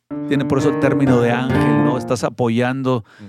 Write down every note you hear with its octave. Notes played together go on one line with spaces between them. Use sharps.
D3
D3
D3 D#3
D3
C3 A#3
A#3
C3
A#2 D3
F3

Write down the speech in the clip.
tiene por eso el término de ángel, ¿no? Estás apoyando,